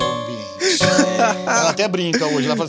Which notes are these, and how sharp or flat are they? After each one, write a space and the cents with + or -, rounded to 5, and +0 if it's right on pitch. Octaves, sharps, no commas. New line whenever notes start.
D4 +0 C#5 +0 C6 +0
F#3 -25 D4 -45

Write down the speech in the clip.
ao ambiente. Ela até brinca hoje. Ela fala